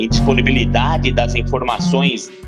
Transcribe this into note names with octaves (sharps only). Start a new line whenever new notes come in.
F#1 C#3 A#3
F3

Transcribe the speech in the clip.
indisponibilidade das informações